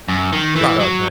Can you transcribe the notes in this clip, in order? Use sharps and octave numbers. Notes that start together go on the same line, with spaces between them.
F#2
D#3
E3
F#3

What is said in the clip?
Tá. Checkout, né?